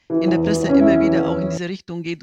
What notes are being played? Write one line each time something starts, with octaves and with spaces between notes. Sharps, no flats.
E3
E2
E3
E2
C#4
E3 E4
E3
E2